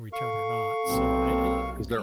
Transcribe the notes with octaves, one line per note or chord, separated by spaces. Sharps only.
A4 F5 C#6
B1 C3 A#3 C4